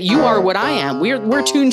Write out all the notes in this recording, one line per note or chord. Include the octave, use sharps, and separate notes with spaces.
E3
D#2 D#3
C#3
C3